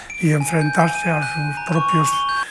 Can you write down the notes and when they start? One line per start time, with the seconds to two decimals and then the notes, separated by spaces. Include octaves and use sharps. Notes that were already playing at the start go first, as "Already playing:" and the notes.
0.10 D7
0.40 G#5
0.61 G6
0.80 G#5
0.95 D#7
1.23 F#6
1.57 A#5
1.75 C#6
1.89 F7
2.13 G7
2.29 G6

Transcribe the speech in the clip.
enfrentarse a sus propias